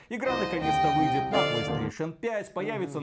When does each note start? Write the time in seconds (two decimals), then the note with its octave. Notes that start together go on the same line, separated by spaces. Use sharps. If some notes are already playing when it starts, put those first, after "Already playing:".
0.24 C2 C3 F3 C4 C5 D#5
0.60 D#2 D3 G3 D#5 G5
0.96 C2 C3 G3 C4
1.31 D3 F3 C4 D#4 A4 D5 F5
1.66 D#2 D3 F3 A#3